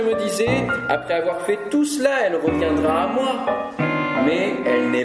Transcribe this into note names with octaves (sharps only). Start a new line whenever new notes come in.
D5
B1
F6
E2 D4 F#4
A#3 C#4 C#5
B4 D5 D#5 G#5
D#3 B3 D4 F4 C#5
C4 E5
D#4 F4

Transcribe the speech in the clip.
me disais, après avoir fait tout cela, elle reviendra à moi. Mais elle n'est